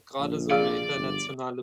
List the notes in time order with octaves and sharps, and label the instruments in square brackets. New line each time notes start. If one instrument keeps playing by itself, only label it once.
[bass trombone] A#1
[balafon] F3 G#4 F5 [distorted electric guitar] D5
[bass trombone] G1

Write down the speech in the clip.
gerade so eine internationale